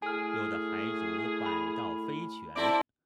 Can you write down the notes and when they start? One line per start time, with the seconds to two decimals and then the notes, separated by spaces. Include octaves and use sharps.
0.02 A2 G#4 G#5 F6
1.46 B5
2.56 C4 E4 A4 D5